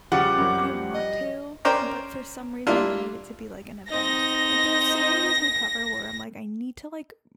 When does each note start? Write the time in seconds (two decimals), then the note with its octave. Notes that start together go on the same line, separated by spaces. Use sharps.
0.12 C#3 F3 G3 F#4 F#5 D6
0.38 F#2 F#3
0.94 D#5
1.65 C#4 A#4 C5 D5 G5 A#5
2.67 G3 A#3 D4 E4 F4
3.91 C4 D#4 A#6